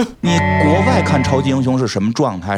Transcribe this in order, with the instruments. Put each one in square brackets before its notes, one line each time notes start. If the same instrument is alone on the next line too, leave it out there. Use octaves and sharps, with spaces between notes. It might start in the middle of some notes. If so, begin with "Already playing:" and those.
[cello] F#2 D3